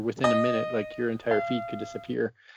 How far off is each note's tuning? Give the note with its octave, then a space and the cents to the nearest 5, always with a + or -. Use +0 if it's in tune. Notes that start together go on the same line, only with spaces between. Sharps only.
D#5 -15
F5 -40